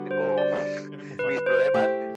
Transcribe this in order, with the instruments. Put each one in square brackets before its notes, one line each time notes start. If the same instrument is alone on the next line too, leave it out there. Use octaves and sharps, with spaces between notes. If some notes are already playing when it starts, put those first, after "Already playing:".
Already playing: [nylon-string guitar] D3 G3 B3 F#4
[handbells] C5
D5
B4
C5
[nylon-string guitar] A3 E4 G4